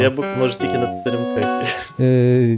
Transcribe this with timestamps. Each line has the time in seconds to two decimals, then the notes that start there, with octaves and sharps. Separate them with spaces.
0.22 G3
0.60 F#2 F#4 F5
1.07 B3 C#5
1.42 F#4